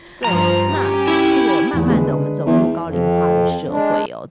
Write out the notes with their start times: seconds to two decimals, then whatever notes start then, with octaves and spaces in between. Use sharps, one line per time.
0.24 G2 F3 A#5
0.71 C#4 G4
1.07 E4
1.73 E1 E2
1.89 D3 G#3 B4
2.46 E2
2.82 F2
3.69 G#3 D4